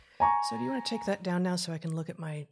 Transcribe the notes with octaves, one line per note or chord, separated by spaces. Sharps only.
G#5 A#5 C#6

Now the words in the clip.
So do you want to take that down now so I can look at my